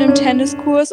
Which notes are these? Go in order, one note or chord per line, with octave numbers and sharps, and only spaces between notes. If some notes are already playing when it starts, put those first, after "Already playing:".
Already playing: D4
C#4